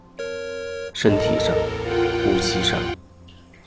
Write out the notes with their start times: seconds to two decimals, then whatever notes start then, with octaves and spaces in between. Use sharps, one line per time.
0.19 A#4 C#5
1.08 A1 D#2 A2 A4 A#4 D#5
1.83 F4 A#4 F#5 G5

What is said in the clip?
身体上、呼吸上，